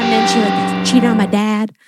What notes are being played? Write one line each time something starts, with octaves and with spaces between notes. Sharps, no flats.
F#2 G4